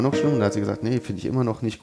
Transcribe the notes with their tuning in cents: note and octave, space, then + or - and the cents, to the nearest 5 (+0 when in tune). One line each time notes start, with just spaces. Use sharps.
D#4 +0 A#4 +5 D5 +0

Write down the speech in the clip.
noch schlimm? Und da hat sie gesagt, nee, finde ich immer noch nicht